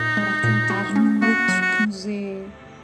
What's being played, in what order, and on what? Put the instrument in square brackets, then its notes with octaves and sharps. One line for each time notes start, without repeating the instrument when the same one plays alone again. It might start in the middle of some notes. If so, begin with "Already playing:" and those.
Already playing: [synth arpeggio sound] A#2 [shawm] D#4
[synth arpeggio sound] G#3
A#2
F#4
C#4
[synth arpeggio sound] A#3 [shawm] F#4
[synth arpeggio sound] F#3
[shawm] F#4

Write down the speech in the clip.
para tentar num outro que nos é,